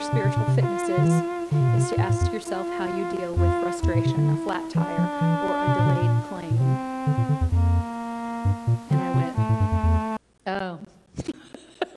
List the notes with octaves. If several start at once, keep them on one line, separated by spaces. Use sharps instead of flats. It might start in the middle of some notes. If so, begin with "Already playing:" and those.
Already playing: D4
C3
C3
A#2
C3
F4
D3
E3
D3 F4
C3
A#2
C3
A2
A2
F2
F4
F2 F4
E2 E4
A#2
C3
D3
E3 D4
F3
E3
C3
A#2
D3
C3
A#2
A#2
C3 C4
D3
A#2
D3
E2
F2 A#3
G2
A#2
D3 C4
C3
A2 A3
A2
G2
F2
E2